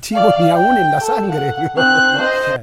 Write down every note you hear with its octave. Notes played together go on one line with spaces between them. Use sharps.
D5 F5
G5
A4
F#5
C4 F#6
C5 D#5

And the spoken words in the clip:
chivo ni aún en la sangre, el gordo, ¿no? Claro.